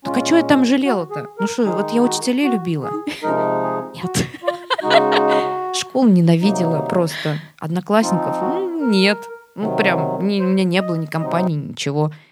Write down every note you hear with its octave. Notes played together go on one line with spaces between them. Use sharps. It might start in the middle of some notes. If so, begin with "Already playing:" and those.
A#2 G#3 C#4 F4
F#4
G#4
A#4
D#3 G#3 D#4 G#4
F#4
F#4
G#4
C3 F3 G#3 D#4 A#4
G#4
F#4
F4
C#3 G#3 D#4 F#4
C3 F#3 A#3 D#4
F3 C4 D#4 F4
F#4
A#4
C3 D#3 F#3
C5
D#5
C3 F#3 C4 D#4 D#5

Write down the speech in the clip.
Так а что я там жалела-то? Ну что, вот я учителей любила. Нет. Школу ненавидела просто. Одноклассников? Ну, нет. Ну, прям, ни, у меня не было ни компании, ничего